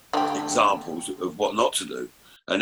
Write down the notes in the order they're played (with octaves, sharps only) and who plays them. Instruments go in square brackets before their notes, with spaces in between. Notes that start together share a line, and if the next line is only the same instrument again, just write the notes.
[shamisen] D3 A3 G4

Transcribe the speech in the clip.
examples of what not to do. And